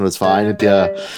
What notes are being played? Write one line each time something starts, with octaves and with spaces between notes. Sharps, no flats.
G#3
G3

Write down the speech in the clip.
Und es war eine der,